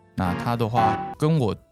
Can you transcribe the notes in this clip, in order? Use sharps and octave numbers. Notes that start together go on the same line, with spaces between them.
C#3 F3 A#3
F#2 D3 F#3 B3 E4 G5